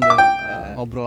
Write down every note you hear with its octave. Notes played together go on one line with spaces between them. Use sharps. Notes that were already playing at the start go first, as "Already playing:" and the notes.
E5
D6
G5